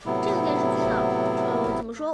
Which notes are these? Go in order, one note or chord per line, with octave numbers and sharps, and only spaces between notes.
A2 C3 F#3 B3 E4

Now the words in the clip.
这个电视剧呢。嗯，怎么说？